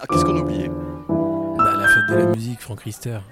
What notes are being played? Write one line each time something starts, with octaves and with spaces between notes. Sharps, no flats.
E2 D3 F3 D6
G2 E3
E6
G6
A2 F3